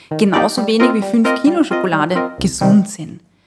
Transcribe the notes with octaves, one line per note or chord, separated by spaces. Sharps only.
D#3
A#3 D#4 G4 D5
G3
C4 F4 A#4 D#5
G3
C4 F4 A#4 D#5
G3
C4 F4 A#4 D#5
G3
C4 F4 A#4 D#5
C2
C3 D#3 G3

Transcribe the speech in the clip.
Genauso wenig wie fünf Kilo Schokolade gesund sind.